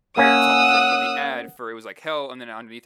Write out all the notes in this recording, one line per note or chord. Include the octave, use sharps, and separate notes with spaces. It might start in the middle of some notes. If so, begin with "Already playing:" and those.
A#3 C#4 F#5 D#6 E6 F#6